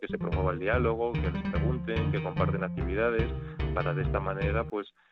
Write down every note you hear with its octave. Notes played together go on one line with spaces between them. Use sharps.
G3
F3
D#2 D3 D#3
D#2 D3
D2 D3 D#3
F3
G3
G3
D2 D3 F3
F2 D3 D#3
D#3
F2 D3 F3
C2 C3
C2 C3 D#3
C2 A#2 D3
D3
C2 A#2
D2 C3 D#3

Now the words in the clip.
Que se promueva el diálogo, que les pregunten, que comparten actividades, para de esta manera pues